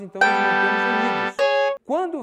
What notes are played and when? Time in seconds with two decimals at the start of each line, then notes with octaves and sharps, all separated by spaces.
0.21 G3 B3 A4 G5
1.39 G#4 C#5 G#5